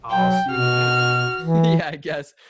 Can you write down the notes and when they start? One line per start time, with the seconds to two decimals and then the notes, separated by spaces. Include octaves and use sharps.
0.11 F#3 G5
0.49 B2 F#4 F6
1.41 E3